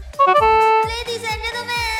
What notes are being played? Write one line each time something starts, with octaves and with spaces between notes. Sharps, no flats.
C#5
F#4
D5
A4